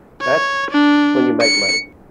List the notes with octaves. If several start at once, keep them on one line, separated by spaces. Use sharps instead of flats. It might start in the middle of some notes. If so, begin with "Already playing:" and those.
C#5
D4
C#7